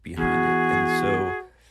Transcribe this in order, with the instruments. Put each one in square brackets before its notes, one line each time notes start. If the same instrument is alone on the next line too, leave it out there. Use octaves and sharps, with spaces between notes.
[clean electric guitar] E2 [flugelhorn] F#4 [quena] G#4